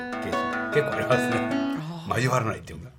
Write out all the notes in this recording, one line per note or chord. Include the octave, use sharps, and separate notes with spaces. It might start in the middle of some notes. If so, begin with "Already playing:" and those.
Already playing: B3
A2
B3 C#5
A2
G#3
A2
B3
A2
C#4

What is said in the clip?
ケースも結構ありますね。交わらないっていうか。